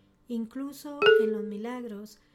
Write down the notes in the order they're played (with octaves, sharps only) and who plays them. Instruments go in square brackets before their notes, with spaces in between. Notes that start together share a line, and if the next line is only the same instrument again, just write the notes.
[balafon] G#4 A4